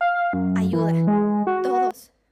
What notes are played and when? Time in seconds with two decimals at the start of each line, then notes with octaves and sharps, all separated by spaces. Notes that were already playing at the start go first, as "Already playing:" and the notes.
0.01 F5
0.33 F#2
0.73 E3
1.07 G#3
1.47 F#4